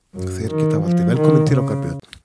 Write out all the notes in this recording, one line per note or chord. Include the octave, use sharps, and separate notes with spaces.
F#2
D#3
F3
D#3
C#3